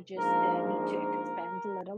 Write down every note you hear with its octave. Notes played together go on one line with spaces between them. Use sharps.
A#1 G#2 F3 A#3 A#4
A#4